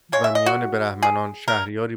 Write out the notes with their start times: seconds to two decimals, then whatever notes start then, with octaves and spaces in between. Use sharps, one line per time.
0.12 C#3 G#3 C#5
0.24 E5
0.35 D#5
0.46 F#4
1.02 G#4
1.48 A#4